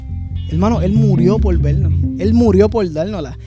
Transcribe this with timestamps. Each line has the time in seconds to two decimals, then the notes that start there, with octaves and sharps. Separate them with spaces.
0.09 F1
0.31 F1
0.52 F1
0.73 D#2
0.95 C#3
1.17 A#3
1.38 C#2
1.60 C#3
1.82 F2
2.03 C4
2.24 F2
2.46 F2